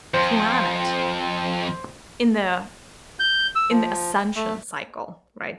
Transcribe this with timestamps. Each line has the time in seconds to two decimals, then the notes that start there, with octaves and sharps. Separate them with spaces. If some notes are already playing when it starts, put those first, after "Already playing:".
0.14 F2 C5
3.19 G6
3.55 E6
3.70 F3
4.36 A3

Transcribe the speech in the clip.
planet in the in the ascension cycle, right?